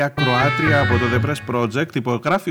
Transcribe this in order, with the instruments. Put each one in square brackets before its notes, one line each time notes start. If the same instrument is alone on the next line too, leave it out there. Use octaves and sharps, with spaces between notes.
[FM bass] D3 [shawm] G4
[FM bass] B2 [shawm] A4
[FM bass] A2 [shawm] F#4
[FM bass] G2
[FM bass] F#2 [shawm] C#4
[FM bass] A2